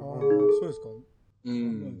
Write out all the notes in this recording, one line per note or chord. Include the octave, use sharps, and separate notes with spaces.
G#4
D#4
G#4
A4